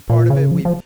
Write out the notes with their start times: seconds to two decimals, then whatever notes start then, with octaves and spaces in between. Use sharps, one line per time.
0.10 A#2
0.30 C#3
0.51 F3
0.65 F3